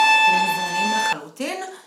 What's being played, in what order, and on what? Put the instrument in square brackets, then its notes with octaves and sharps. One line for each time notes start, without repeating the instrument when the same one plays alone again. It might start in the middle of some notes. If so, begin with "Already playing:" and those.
Already playing: [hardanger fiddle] A5
A5